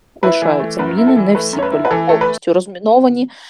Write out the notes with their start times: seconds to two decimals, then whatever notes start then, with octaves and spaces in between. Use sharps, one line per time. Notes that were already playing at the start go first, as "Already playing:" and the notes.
0.23 E4 B4
0.42 E3
0.59 A3
0.79 F#2 B4
0.97 E4
1.07 A4
1.16 E3
1.35 A3 B4
1.53 F#2
1.59 C#5
1.63 B4
1.72 E4
1.85 B4
1.91 E3 A4
2.09 A3 A4
2.21 B4